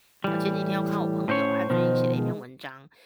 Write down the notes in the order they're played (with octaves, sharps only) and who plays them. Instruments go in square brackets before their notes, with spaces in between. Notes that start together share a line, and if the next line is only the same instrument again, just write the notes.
[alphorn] A2 [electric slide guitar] E3 G3
[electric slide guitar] A2 C5 C#5 [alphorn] C#4
[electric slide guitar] B2 D#3 F3 [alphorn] C5
[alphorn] G#3